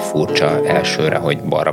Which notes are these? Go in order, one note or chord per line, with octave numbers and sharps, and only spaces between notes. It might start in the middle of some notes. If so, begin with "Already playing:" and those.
Already playing: F3 G3 G#3 C4
A#2 D3
D3
F#3 B3 E4
A#2